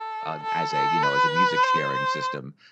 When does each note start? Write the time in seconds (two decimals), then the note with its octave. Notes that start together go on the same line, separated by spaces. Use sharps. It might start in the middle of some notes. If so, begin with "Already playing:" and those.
Already playing: A4
0.43 A4
0.73 A4
1.03 B4
1.63 C5
1.94 C5